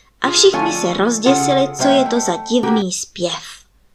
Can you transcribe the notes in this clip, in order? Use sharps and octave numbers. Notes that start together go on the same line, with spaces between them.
F4 G#4
D3 F3 A3 F4 C#5 G#5
C#3 F4 G#4 A4 F#5
F#3 A#3 C5 E5 G5
A3
A#3 F#4 G4 A#4